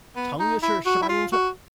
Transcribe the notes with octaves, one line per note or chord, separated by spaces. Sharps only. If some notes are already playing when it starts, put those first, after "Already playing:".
B3
D#4
E4
F#4
E4
F4
F#4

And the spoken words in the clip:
长约是十八英寸。